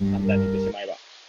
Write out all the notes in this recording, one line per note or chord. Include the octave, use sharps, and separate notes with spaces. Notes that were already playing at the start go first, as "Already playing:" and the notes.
Already playing: G2
A#4